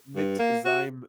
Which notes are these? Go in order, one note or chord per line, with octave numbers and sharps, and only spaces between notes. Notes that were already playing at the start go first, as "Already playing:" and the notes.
G2
A#3
F#4